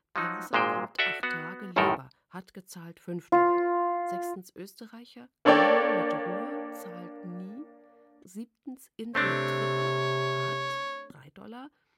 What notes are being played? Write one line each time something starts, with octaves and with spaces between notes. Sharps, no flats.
F3 F#3 D#4 F#4
G#1 A#2 G#3 C5 G5
F#4 A4 D5 E5
B3 F#4
A1 F#2 A2 D#3 A4 A#4
F4
A#3 D4 A4 C#5 D5 G5
C3 A3 C4 D4 C#5